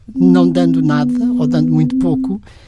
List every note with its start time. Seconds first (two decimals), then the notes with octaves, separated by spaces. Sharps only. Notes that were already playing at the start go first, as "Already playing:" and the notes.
0.16 C4
0.50 C4
0.84 B3
1.89 C4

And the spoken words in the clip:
não dando nada ou dando muito pouco,